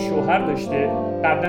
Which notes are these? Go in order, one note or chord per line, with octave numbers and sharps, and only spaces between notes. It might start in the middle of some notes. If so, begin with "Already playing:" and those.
Already playing: A2 G3
D4
C4
G2 F3 A3 A#3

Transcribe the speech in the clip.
شوهر داشته قبلا